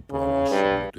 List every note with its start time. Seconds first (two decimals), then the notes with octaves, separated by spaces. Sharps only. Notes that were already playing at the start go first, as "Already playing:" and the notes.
0.11 C#3
0.51 G2